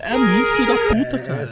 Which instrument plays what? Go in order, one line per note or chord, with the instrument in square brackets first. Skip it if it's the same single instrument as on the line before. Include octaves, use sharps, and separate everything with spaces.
[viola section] G#4 A#4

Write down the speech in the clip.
É muito filho da puta, cara.